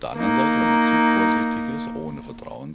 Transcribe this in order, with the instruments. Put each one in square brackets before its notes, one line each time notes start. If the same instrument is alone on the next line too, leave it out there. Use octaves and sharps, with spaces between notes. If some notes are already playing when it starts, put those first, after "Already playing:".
[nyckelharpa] A#3 D#4